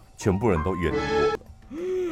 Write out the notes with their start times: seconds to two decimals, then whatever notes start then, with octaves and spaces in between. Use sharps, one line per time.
0.21 A#5
0.56 C6 G6
0.89 D1 D4 A4 G#5 B6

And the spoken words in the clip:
全部人都远离我了，